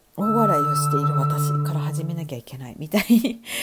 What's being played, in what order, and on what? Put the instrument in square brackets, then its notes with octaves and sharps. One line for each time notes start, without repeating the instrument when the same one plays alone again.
[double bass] D3 [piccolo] E6